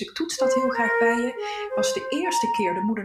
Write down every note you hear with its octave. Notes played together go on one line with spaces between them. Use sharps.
C5
A#4
G#4
C5
A#5